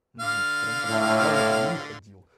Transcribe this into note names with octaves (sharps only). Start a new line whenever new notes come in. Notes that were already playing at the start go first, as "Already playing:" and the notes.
D3 F5
A2